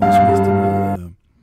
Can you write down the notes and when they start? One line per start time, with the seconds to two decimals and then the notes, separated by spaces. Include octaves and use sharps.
0.02 G2 F5
0.28 G3